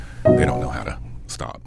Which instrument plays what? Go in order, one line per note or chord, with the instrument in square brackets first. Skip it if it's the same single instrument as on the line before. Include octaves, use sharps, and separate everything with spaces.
[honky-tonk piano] B2 F#3 D#5